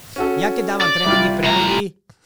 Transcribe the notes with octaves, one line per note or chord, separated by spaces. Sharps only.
C#4 F#4 A4
D5
C2 G3 F4
A2 A#5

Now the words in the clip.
Ja keď dávam tréningy pre ľudí,